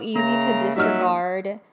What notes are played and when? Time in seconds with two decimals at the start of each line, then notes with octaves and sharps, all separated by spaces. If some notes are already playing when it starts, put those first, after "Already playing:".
0.16 C#3 A#3 A#5 A#6
0.76 F#3 G3 D#4 E5 F6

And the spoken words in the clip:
easy to disregard.